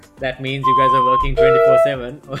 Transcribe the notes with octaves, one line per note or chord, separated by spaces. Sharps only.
C6
A#4 E5